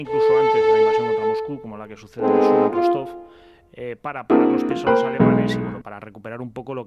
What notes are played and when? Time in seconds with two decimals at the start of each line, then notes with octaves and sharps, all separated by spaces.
0.11 A4
2.20 G#3 B3 C4 D#4 G#4 A4
2.69 F4
4.30 A#3 C4 D4 E4 F#4 G#4
4.70 F4
4.87 A#3 A#4 C5 G5 B5 F#6
5.20 B1 B2 G#3